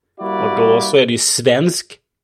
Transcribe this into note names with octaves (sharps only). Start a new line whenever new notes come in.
G3 A#3 E4 F#4 B4 D5